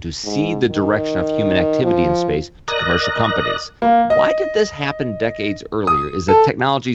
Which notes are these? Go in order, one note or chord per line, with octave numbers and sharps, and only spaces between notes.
G#2
D#3
F3
A#4 D5 D#5 D#6 F#6 A#6
A#3
D#5
D#6
A4